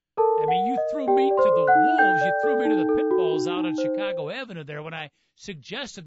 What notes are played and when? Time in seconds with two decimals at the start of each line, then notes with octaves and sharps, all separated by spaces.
0.17 A4 A#4 A5
0.41 A#4
0.48 F#5
0.62 A#4
0.77 D#5
0.85 A#4
1.08 G4 D5 G5
1.31 D5
1.37 C5 C6
1.52 A4
1.67 F#5 F#6
1.75 D#4
1.98 A4 G5 G6
2.21 D5
2.43 A4
2.65 D#4
2.89 A4
3.11 F#4
3.33 D#4
3.56 D#4
3.78 C5
4.01 C5